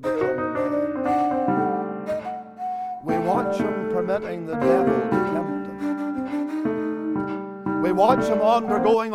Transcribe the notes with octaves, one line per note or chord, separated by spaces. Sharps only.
D#4 C5
A#4
F#4 C5
D#4
D4 C5
D5
C4
D4 F#5
C4
G3
A3
D#5
F#5
F#5
A3 G5
F#5
G3
D5
A3 A4
A#3
C4 G4
A#3
A3
G3 F#4
D#4
D4
D4
D4
C4
D4
D#4
A3
G3
G3 D#4
G3
A3 D5
G5
A#3 F#5
C4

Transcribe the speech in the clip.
become man. We watch him permitting the devil to tempt him. We watch him undergoing